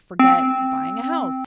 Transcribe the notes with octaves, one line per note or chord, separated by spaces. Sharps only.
C4